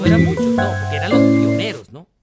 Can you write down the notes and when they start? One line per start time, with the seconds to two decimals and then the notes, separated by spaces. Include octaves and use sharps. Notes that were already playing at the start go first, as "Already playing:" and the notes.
0.05 F2 G#2 E3 C5 B6
0.37 A#3 B4
0.58 G2 C5 E5 F#5 G5 G#6
1.11 A2 C#4 E4 C5 D5 C7